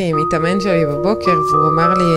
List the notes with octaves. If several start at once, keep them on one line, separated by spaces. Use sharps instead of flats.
F4 D#6
A#4
D5
F4
F#4 D6
D6
B4 D#6
D5 E6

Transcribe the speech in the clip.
עם מתאמן שלי בבוקר, והוא אמר לי,